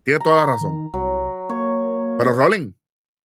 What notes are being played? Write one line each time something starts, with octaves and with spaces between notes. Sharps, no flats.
A#5
D#3
C2 F#3
A#3 C#5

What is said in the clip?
Tiene toda la razón. Pero Rolling,